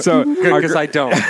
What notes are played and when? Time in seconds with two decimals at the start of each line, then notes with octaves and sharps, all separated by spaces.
0.12 C4
0.24 D4
0.36 F#4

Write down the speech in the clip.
So because gra- I don't.